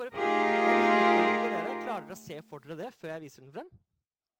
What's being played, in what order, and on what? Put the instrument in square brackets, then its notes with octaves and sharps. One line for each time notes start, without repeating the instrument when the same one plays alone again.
[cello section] A3 D#4 F4 G4 G#4 A#4